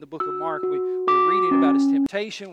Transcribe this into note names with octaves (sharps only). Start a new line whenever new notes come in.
F#4 E6
F#4
F#4 D6
C#4